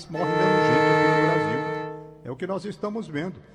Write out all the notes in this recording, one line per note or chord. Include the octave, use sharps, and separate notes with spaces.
D#3 A4